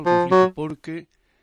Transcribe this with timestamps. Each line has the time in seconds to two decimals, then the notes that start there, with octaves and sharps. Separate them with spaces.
0.06 F3
0.31 F#3